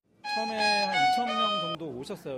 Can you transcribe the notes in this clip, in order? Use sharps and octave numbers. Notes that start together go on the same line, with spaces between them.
G#5
G#5
F#5
D#5